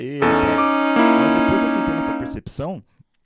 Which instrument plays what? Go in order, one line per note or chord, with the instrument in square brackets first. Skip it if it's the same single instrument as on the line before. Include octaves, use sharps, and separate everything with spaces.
[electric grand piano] E2 A4 [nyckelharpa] C#4 D#4
[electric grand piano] D6
A#3 E4